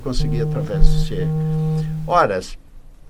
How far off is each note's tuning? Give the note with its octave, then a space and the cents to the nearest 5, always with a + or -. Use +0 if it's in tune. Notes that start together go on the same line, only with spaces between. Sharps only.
D#3 -40
D#3 -10
D#3 +10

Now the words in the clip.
consegui através do CIE. Horas,